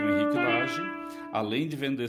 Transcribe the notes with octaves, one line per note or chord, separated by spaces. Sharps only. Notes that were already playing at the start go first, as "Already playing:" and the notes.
Already playing: D4
F4
E4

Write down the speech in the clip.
o Henrique Lage, além de vender